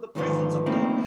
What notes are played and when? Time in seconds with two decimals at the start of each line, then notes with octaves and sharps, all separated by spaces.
0.15 D2 G#2 D#3 F3 B4 C5
0.66 A3 A#3 C4 D#4 E4